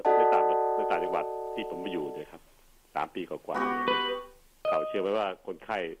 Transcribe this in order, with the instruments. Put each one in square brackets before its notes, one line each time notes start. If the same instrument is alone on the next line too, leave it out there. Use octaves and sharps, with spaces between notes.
[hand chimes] F#4 A4 D5 D#5 F#5 A5
[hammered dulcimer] B3 F#4 G4
[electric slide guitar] B4
[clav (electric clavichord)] D#5